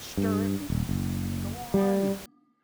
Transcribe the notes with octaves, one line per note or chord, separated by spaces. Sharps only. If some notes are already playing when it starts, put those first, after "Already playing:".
G2
D#1
F#1
G3